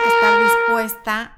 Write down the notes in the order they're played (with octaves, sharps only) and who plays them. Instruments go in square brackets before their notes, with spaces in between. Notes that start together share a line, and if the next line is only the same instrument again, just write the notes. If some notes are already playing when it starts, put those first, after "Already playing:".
Already playing: [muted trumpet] A#4